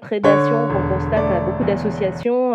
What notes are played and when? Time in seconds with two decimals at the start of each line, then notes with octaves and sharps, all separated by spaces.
0.24 D3 C#5
0.70 E1
1.16 A3 D5
1.62 E2